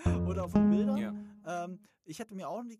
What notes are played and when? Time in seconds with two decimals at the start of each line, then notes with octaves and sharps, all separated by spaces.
0.06 F2
0.55 G#3